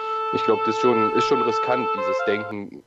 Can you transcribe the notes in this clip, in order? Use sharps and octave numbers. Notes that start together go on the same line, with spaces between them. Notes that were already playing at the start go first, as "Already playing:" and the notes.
Already playing: A4
C5
F5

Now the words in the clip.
ich glaube, das ist schon, ist schon riskant, dieses Denken